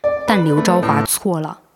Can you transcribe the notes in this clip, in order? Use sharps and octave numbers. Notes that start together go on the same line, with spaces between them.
D5
B4
A3
A2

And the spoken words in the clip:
但刘昭华错了。